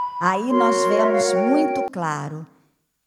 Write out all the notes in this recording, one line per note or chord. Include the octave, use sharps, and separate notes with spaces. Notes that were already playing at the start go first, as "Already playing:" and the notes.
Already playing: B5
F#4 A#4 C#5 C6
D#5
E5
F5
F#5
G5